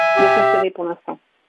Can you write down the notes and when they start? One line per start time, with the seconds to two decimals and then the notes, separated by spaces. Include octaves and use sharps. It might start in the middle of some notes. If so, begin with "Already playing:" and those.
Already playing: E5 G#5
0.17 G4